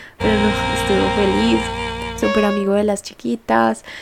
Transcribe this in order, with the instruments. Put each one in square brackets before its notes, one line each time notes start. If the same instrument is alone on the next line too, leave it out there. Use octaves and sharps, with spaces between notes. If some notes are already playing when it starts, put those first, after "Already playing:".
[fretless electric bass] A#1 F#2 [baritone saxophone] A#3 [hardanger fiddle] C4 A#4
[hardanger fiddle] C#5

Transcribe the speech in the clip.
pero no, estuvo feliz, súper amigo de las chiquitas,